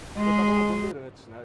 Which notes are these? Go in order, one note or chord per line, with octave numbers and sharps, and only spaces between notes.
G#3 G#4